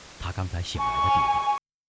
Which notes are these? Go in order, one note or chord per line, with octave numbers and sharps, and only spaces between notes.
G#5 C#6